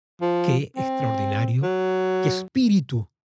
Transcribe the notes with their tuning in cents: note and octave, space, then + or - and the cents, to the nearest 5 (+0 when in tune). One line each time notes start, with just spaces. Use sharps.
F3 +0
C4 +10
F#3 +10